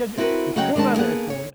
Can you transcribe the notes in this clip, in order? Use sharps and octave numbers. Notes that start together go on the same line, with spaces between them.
C4 E4 F#4 A#4 B4
C#3 F#3 D#4 C#5 F#5 G5
C3 D#3 G#3 D4 A5
A#3 B3 G#4 A4 F#5
C#5